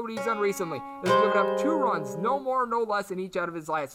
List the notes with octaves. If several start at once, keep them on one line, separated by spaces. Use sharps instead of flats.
C#4
G3 G#3 C5